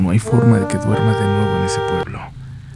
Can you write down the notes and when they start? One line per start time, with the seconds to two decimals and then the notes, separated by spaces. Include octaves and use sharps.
0.25 A3
0.30 A#3
0.61 D4
0.92 G4 A#4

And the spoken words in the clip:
no hay forma de que duerma de nuevo en ese pueblo.